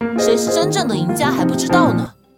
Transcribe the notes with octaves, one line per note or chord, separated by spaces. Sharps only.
A#3
F4 G#4 C5 D#5
A#3
F4 G#4 C5 D#5
D#3
A#3 F4
D#3
A#3 F4
C3
F3 C4 D#4
C3
F3 C4 D#4
A#2